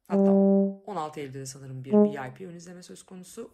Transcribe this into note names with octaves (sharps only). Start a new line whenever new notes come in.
G3
G#3